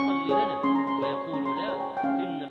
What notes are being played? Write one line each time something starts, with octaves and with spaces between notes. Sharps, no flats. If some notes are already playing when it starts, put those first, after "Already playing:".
Already playing: C#4 C#6
G#4 C#5
C#4 C6
A#5
C6
G#4 C#5
C#4 A#5
C6
A#5
G#4 C#5
G5
G5
C#4 F5